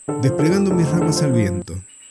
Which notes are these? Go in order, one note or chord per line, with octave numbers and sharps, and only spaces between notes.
D3 A4
C5
F3
A4
F2
G4
F1 A4
D3 C5
A4
F3
C5
F3 C5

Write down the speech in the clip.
desplegando mis ramas al viento.